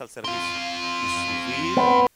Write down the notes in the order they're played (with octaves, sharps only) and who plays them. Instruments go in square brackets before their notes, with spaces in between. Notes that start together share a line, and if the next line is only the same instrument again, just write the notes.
[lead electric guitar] C4 F5
[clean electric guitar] B3